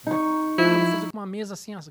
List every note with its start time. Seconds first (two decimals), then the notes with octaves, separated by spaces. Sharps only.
0.06 D#4 C#6
0.58 F3 E4